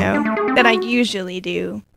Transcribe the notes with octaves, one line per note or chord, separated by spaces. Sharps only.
D4
A3
G#4
C4
F#4